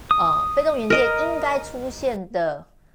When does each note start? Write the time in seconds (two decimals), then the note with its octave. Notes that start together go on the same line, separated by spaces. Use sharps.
0.11 D#6
0.90 A#4 D#5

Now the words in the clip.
呃，被动元件应该出现的